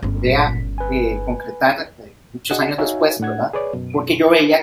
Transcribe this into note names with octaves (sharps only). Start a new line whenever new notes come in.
G1 C#4
B1 A#2 B6
B4 G#5
D4 F#4 G#4 D#5 F#5
D#4 F#4 C#5 E5 F5 G#5
A2 D4 F#5 G#6
G#4 B4 C#5 D5
F#2 B2